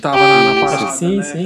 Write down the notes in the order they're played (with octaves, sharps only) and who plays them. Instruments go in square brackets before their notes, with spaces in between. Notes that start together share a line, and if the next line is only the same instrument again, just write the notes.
[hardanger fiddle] G4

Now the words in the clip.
tava na, na parada, Sim, né, sim.